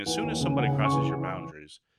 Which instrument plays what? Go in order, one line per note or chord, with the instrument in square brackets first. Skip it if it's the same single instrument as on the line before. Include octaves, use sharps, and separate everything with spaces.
[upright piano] E3 F#5
D#2
C#3
C#3 F#5
C#3 G#5
C#6
E3